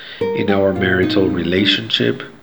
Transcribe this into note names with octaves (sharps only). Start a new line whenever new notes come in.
G3 A#4
G3 G4
A#2 F4
A#2 D#4
G3
G3 D4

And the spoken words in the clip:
in our marital relationship,